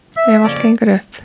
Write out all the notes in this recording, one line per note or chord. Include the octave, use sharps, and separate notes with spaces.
E5
F2 C#3 F3 A#3 C#4 D5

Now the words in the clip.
ef allt gengur upp.